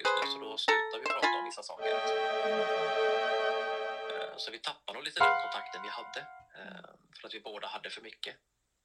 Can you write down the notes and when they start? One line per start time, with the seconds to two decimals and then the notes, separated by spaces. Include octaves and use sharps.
0.05 G#4 B4 C5
0.22 C#3
0.68 A4 A5 A#5
1.06 C5 E5
1.22 F4 G#5 B5
1.80 A4 C#5 D#5 E5 G5
5.20 F5 F#5 B5 C6 F6